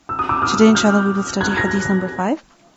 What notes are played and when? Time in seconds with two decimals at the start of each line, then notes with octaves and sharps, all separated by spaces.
0.09 E6
0.19 D#6
0.29 D6 E6
0.42 D#6 F6
0.75 F6 G6
1.41 F#6 G#6
1.57 G#6 A#6